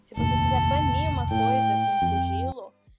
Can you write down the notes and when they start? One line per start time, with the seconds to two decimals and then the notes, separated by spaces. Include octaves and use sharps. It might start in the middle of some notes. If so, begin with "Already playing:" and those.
0.17 F1 A#1 D#2 A4
1.31 A2 G5
2.02 F2